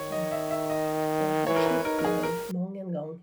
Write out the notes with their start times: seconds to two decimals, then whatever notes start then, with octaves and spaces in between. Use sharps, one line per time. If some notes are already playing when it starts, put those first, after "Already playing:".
Already playing: D#3 C#5
0.12 D#5
0.31 E5
0.51 E5
0.70 D#5
1.47 E3 C#5
1.56 A#4
1.66 B4
1.84 D#4 A#4
1.99 A#4
2.04 G#4
2.23 A#4